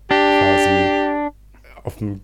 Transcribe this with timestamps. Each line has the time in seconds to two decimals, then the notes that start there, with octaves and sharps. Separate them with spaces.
0.11 D4 G4